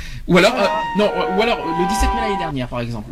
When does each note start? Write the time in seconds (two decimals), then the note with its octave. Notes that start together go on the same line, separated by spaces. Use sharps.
0.61 A#5
1.05 A#4 F#5
1.61 G4 B5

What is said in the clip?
Ou alors, Voilà. euh, non, ou alors euh, le 17 mai l'année dernière, par exemple.